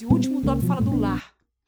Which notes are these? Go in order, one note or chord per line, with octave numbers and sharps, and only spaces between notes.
A#2 G3 B3 C4
C4
C#2 C#3 G3 A#3
B2 F3 F#3
G2 A#2 A3
A#1 B3 D4